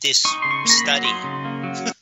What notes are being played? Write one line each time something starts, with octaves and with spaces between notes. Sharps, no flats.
D#4 C#6
C#3 C6
C#6
A#3 A#5
B5
F#3
D#4 C6
C#3
A#3
F#3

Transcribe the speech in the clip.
this study.